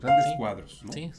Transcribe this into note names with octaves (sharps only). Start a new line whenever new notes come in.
F5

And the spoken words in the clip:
grandes Sí, cuadros. Sí,